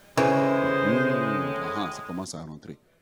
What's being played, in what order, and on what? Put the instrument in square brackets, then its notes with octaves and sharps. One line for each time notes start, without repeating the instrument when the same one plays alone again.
[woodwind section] A2 G#3 [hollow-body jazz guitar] C#3 [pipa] E3 [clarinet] C5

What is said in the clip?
Mhm. Ah, ça commence à rentrer.